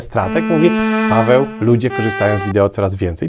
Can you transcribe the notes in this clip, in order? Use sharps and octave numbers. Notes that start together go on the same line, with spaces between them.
A3
G4